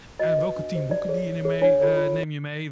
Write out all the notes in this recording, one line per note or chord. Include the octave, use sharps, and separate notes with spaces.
F#4 D#5
B4
D4
G4 C5
D#4 D5
G#4 C#5
D#4
G#4 C#5
D4 C#5
F4 A4 C#5
F4